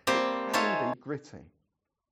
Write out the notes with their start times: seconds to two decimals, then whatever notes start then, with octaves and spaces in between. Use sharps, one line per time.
0.07 G3 A#3 C4 G4
0.53 D#4 F4 G#4 C#5 E5 A5